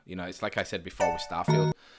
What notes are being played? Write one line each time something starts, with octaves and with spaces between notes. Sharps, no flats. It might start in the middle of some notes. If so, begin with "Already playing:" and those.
D5 F#5 A5
D#3 A3 F#4 A#5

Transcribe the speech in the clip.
You know, it's like I said before with Starfield.